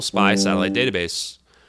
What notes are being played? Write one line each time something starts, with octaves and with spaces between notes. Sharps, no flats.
G2